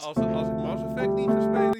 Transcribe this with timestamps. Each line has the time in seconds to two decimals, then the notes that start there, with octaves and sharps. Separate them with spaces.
0.16 D2 C3 F3 A3
1.00 G3
1.28 A3
1.56 G4